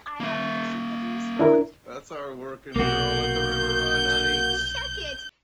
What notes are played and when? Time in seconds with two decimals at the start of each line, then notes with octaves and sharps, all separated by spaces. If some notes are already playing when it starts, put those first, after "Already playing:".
0.20 A#3 E5
1.39 D4 E4 A#4
2.76 B1 C3 A#3 F#4 G6